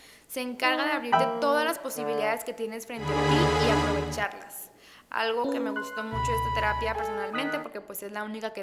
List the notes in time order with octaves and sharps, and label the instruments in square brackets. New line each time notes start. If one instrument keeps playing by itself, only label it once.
[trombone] D#4
[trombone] A#3 [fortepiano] E5 G5 B5
[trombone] D3
[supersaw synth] D#2 D3 G#4 B5
[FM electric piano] C#4 B4
C6 F#6
[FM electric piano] C#2 B2 [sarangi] B5
[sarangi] A4 [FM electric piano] G#5
[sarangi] D#3 [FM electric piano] D#6 F#6 B6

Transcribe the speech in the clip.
Se encarga de abrirte todas las posibilidades que tienes frente a ti y aprovecharlas. Algo que me gustó mucho de esta terapia personalmente, porque pues es la única que